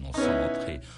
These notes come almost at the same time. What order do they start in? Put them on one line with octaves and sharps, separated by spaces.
D#4 C#4 B3 E4